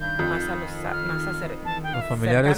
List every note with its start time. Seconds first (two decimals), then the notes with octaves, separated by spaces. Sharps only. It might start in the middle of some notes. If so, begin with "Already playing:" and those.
Already playing: G2 G6
0.19 F2
0.92 F6
1.65 A5
1.83 G5
1.94 F5
2.01 E5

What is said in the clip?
más a los más a cer- mm, Los familiares.